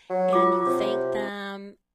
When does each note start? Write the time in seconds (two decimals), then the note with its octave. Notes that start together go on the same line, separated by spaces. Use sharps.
0.10 F#3
0.33 F4 D6
0.66 C3